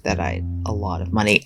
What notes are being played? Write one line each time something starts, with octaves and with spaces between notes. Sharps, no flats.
F2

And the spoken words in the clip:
that I had a lot of money,